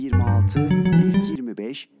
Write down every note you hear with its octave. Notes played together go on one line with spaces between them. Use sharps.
F#2
G2
D3
F#3
F#3
E3
F#3
G3